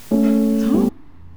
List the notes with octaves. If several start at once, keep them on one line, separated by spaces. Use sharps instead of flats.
A3 C#4
G3 B3